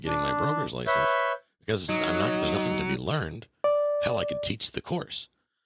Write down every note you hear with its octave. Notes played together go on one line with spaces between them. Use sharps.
D4
B4 C#5 E5 G6
F#3 D#4
D5